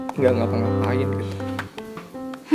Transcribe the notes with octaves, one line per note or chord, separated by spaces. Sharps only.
G2